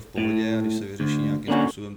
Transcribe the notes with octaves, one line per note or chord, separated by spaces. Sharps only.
A2
D2
D3 A#3 C#4 F#4